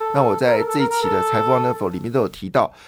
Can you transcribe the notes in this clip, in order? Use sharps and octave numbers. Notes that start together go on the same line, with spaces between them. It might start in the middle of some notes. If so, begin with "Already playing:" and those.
Already playing: A4
A#4
A4
A4
A#4
A#4
A4